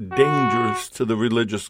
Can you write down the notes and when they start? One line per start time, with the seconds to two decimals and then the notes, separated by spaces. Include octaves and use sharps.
0.12 F#4